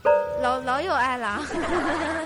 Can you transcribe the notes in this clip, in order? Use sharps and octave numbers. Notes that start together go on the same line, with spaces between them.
A4 B4 C5 D5 A#5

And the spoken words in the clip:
老老有爱了，